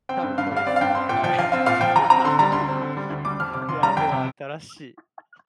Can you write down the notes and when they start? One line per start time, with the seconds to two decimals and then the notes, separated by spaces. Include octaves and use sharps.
0.09 C4 G5
0.23 G2
0.38 G2 F5
0.52 G3 F5
0.67 C4 D5
0.76 F5
0.81 G2 G5
0.94 C4 C6
1.09 A#2 G5
1.23 F3 G5
1.39 A#1 F5
1.52 C4 F5
1.66 A#2 F5
1.81 F3 G5
1.96 A#1 A#5
2.10 C4 A#5
2.25 D3 C6
2.39 G3 A#5
2.53 D2 C6
2.68 C4
2.82 D3
2.97 G3
3.11 D2
3.25 G3 D6
3.40 F2 F6
3.53 C3 D6
3.69 F1 C6
3.83 G3 A#5
3.97 F2 G5
4.12 C3